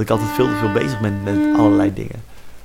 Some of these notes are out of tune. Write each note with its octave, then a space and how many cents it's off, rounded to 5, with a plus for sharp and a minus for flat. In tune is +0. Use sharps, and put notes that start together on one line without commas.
D4 +20
D4 +40